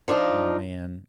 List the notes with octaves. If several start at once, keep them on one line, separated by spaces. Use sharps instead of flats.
F3 D4 D#4 F4